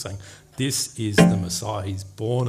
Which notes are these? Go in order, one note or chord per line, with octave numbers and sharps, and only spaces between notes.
F3 A3 D4 F4 G4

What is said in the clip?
saying, This is the Messiah. He's born